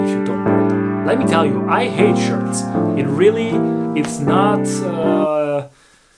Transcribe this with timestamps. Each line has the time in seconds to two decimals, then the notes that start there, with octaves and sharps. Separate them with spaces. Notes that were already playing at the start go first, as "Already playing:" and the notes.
Already playing: G3 D4 A4
0.46 A2 G3 D4
1.22 A2 G3 D4 G4
1.99 A#2 G3 C4
2.75 A2 F3 A3 D4
3.51 E3 A#3 E4 G4
4.27 C3 G3 D4 A4
5.03 G3 D4 F4